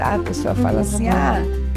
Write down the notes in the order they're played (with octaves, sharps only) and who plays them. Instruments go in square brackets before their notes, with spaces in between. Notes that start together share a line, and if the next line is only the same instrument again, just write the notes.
[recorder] F4
D4
B3
G#3
G#3
F#3